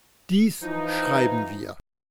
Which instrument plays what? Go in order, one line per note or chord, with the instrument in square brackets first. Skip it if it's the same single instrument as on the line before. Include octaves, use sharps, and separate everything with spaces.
[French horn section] E3 F3 [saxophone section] D#4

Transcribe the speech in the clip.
Dies schreiben wir.